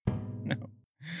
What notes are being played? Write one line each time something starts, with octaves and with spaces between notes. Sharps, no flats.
G#2 B2 G3 A#3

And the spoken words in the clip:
no.